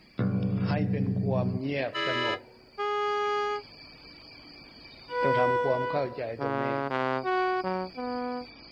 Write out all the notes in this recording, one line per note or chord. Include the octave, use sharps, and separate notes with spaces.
B1 G2
E4 G#4 D5 B5 E6
G#4
B4
C#3
C3
F#4
F#3
B3